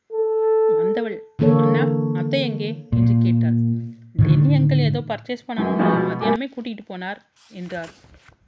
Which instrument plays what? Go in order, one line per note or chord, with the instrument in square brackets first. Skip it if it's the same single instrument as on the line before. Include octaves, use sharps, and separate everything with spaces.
[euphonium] A4
[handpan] D3 E3 A#3 A4 C#5
[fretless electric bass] A#2
A2 D3 D#3
[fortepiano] F#2 E3
E3 F3 G3 G#3 B3 F#4
B2
G2 G3 A#3 G#5 D6